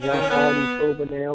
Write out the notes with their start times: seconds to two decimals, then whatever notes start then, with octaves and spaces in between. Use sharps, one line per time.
0.01 C#4
0.11 D#3
0.20 C#4
0.29 B3